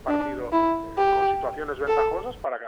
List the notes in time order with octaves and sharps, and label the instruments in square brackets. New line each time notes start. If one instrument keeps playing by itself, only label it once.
[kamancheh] D4
E4
G4
A4